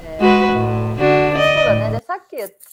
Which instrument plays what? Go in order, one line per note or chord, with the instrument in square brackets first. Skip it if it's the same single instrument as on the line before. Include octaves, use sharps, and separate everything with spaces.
[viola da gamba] G#3 F#4 B4
A2
D3 D4 F#4
D5 D#5
A2